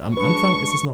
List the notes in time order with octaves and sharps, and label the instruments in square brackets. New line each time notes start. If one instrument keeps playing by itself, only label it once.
[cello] F#2 G#3 [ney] D4 [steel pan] B4 [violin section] C#6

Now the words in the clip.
Am Anfang ist es noch